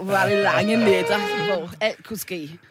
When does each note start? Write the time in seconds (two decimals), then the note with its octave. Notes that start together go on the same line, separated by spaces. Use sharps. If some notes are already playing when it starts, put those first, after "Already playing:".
0.25 D#5
0.54 D#5
0.83 A#4
1.13 G#4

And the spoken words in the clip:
var det lange nætter, hvor alt kunne ske.